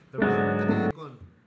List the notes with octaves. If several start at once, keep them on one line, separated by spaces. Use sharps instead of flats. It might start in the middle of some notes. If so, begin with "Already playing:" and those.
A3
G#2 F#3 G#3 B3 D4
A2 A3